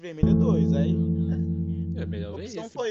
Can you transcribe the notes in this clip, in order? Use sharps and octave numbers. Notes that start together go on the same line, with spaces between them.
F2 E3 A3